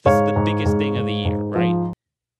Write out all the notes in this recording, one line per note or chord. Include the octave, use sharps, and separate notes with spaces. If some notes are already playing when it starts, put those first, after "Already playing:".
G#2 C#5 F5
G#2
G#2
G#2
G#2
F3